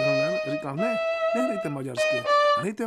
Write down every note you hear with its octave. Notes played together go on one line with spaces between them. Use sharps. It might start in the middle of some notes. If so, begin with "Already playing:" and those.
Already playing: D#5
E5
D#5
D5